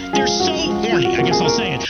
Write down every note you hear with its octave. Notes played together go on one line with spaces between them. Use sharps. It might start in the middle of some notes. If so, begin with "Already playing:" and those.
Already playing: F#2 F5
F3 G#3 G#4
F#2 F#4
F3 G#3
F2 F4
F#4
C3 F3 A#3 F#4
G#4
F2 A#4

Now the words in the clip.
They're so horny, I guess I'll say it.